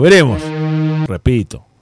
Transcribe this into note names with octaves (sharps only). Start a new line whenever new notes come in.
D#3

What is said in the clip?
Veremos. Repito,